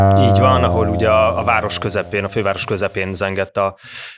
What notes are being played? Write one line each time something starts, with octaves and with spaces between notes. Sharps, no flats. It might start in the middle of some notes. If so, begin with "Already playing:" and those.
Already playing: G2
F2
G2
G3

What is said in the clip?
így van, ahol ugye a, a város közepén, a főváros közepén zengett a,